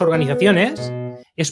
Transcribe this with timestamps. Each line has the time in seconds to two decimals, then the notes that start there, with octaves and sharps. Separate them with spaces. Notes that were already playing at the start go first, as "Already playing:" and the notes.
Already playing: B4
0.14 B3
0.47 G#3
0.77 B2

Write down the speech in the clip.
organizaciones es